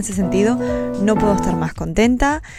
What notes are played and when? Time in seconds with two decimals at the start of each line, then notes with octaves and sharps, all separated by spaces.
0.21 B2 F#3 B3 E5
0.59 B4
0.69 D5
1.16 E2 E3 B3 A4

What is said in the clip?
ese sentido no puedo estar más contenta